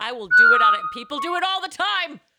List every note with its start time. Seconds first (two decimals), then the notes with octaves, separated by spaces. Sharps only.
0.31 F#6
0.42 F6
0.53 D#6
1.17 C#6